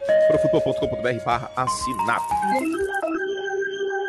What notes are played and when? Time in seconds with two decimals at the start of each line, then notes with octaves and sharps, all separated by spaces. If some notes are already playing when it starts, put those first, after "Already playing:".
Already playing: C#5
0.09 D#5
1.67 C6
1.99 A#5
2.31 G#5